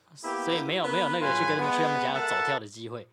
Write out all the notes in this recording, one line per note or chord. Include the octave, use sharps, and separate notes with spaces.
A#3 B3 E4 G4
B3 A#4 B4
G#2 F#3 F4 B4 G#5
G#3 B3
A4 A#4 E5 F#5 A5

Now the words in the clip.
所以没有没有那个去跟他们去他们家走跳的机会。